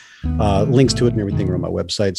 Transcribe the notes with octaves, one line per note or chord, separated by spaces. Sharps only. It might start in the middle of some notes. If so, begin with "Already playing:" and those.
D#2 B3
D#3 F3 A3 A#3
G#1 B2 D#3 A3
F2 B2 D#3 G#3